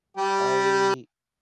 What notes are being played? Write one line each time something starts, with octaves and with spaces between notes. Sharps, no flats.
G3 G4